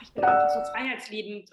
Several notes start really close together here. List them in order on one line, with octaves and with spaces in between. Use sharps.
D5 F#5 E6